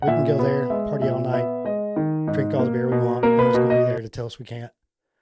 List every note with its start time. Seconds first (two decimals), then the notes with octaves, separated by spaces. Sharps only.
0.02 F#5
0.07 A#2 E5
0.39 B3
0.70 G#3 E5
1.02 A#2 E5
1.33 B3 E5
1.65 G#3 D#5
1.96 D#3
2.28 G#2
2.59 A#3
2.92 B2
3.23 A#3 A#4
3.39 B4
3.54 B2
3.70 D#5